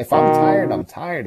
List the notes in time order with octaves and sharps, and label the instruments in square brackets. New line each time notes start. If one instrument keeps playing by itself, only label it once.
[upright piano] B2 [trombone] D#3
[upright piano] D#4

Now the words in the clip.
If I'm tired, I'm tired.